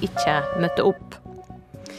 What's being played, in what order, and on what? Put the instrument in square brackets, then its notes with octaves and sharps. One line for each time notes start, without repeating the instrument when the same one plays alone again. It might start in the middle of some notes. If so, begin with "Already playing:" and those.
[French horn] C#5 [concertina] D5 [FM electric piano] F5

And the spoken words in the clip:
ikke møtte opp.